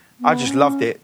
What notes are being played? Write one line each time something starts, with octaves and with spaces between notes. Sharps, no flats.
B3
C#4